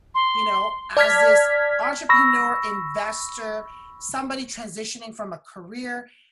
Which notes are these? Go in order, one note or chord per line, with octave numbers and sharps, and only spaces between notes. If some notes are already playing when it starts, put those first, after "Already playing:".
C6
D5 A5 F6 G#6 B6
B5 C#6 E6 A#6